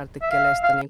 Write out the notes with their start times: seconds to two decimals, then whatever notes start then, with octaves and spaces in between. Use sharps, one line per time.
0.22 E5
0.31 F5
0.64 F5